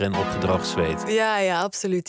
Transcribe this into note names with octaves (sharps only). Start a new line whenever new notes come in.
F3 G#3 B3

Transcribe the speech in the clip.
en opgedroogd zweet. Ja, ja, absoluut.